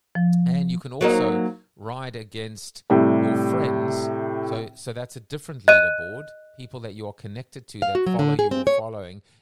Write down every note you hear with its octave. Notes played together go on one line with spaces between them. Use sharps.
F3
F#3 A#3 D#4
A2 C3 G3
D#5 F#6 D#7
F5
F#4
F#3
D3
G#4
C4
C#5